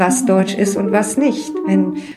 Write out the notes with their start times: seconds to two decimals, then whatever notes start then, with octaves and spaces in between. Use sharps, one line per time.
0.08 C4
0.23 A#3
0.37 F#3
0.47 G3
0.57 A3
0.66 G4
0.76 D#4
0.86 A4
1.17 D4
1.25 D#4
1.54 F#4
1.64 D#4
1.73 D4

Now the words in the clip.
was Deutsch ist und was nicht. Wenn